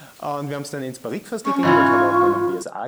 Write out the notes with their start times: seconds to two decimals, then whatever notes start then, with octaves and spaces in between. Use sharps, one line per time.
1.45 C#4 C#6
1.63 G#2 E3 C#4 F4